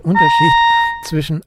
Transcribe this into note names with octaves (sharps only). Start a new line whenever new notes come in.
A#5